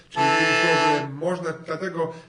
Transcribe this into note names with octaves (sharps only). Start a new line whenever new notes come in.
E3 A4 A5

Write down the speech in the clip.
Czyli innymi słowy, można, dlatego